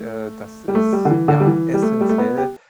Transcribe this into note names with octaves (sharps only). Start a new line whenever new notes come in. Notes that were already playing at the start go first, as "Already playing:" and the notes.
Already playing: A3
G3
A3
G3
D3
E3
D3
G3
E3
G3
A3
G3
A3
B3
G4